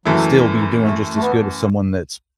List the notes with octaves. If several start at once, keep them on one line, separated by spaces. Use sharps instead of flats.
F#2 E3 F#3 A3 E4
A3
A3
B3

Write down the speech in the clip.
still be doing just as good as someone that's